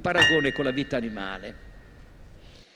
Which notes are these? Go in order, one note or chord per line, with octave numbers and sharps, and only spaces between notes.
A6 A#6 F7